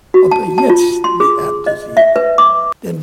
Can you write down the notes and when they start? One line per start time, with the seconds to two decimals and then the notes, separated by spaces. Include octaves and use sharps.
0.14 F#4
0.31 A5
0.58 A5
0.70 F4
1.04 C6
1.20 G#4
1.66 D#5
1.97 E5
2.16 B4
2.38 D6